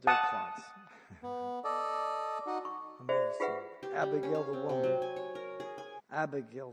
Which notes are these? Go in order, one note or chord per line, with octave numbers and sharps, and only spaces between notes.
F#5 A5 D#6
B3
A4 D5 D#5
D#4 F#4
C#6
F#4 G#4 C5 D5 E5
F4 G4 G#4 B4 E5 F#5
G4
G3
C#4
F5
C4
C3
F#3
G#5
C#5
A#4
G#4
G#5